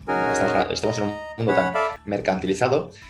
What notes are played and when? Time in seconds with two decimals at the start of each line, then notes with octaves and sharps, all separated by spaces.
0.08 C#4 D#4 F#4 G#4 A#4 G#5
0.83 D#5 A#5
1.48 C#4 C#5 F#5 B5
1.74 A4 D5 E5 F5 B5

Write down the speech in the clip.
estamos, estamos en un mundo tan mercantilizado